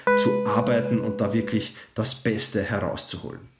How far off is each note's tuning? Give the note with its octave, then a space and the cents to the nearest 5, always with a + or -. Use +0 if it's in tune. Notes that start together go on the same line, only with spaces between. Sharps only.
G#3 +0 B4 +0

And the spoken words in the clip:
zu arbeiten und da wirklich das Beste herauszuholen.